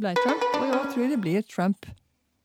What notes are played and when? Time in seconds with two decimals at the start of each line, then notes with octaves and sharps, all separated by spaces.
0.16 B4
0.29 A4
0.41 B4
0.54 D4
0.73 C#4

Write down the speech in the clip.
ble Trump, og i år tror jeg det blir Trump.